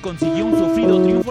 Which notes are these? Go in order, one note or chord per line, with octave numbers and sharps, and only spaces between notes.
E4
E4
F#3